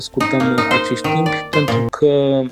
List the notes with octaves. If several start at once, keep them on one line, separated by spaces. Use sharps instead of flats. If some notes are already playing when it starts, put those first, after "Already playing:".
D#4
A#3
D#4
C5
D#3
D5
C5
A#2